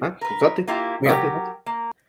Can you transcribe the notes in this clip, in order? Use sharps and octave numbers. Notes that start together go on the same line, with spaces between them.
A#4 B4
A#3 E4 F4 G4
F#3 G4 A#4 G5
A#3